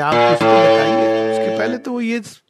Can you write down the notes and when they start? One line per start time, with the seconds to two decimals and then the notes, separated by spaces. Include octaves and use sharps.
0.12 A#2
0.41 A2